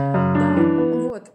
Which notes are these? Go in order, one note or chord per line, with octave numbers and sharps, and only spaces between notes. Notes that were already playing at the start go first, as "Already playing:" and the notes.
Already playing: C#3
F#2
D4
E3
B3